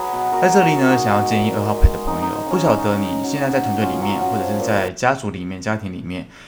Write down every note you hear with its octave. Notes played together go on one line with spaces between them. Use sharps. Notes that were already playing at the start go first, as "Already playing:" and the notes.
Already playing: F#3 G#4 B4
B2
B2 F#4 A#4
F#3
D#4 F#4
F#3
G#3 D#4 F#4
G#3
A#2
A#2
G#3
G#3
G#3 D#4
G#3 D#4
C#3 C#4
C#3 D#4
G#3
G#3
F#3
F#3
B2
B2 C#4 F4
F#3
F#3
F3
A#2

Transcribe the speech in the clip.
在这里呢，想要建议二号牌的朋友，不晓得你现在在团队里面，或者是在家族里面、家庭里面，